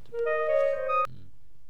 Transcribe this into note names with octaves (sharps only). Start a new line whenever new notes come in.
A#4
D#5
C#5
C5
D#6